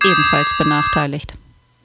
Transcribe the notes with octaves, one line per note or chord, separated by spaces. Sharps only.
D6 D#6 G6 G#6 C7 E7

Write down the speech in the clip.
ebenfalls benachteiligt.